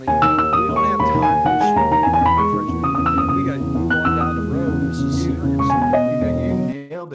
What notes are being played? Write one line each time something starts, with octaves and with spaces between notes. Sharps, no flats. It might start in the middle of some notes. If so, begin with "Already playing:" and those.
D#2 G#5
D#3 E6
D#2 E6
D#2 D#6
D#2
C#6
G#3
D#2 B5
D#3
G#5
D#2
D#3 F#5
G#3 G#5
D#2 A#5
D#3 A#5
G#5
E2
G#5
E2 B5
G#3 C#6
D#3
E2
C#3 D#6
E2 D#6
E6
F#1 D#6
C#3 D#6
C#3
E2
E2
E2 F#6
E2 E6
E2 D#6
G#3
C#3
E2
E2
C#3
E2
E2
C#3
E1 C#6
G#5
B2
G#5
B2 D#5
B2
E1
B2
F#3